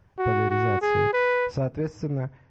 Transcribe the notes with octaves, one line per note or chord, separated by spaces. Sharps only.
F#4
F#4
G#4
B4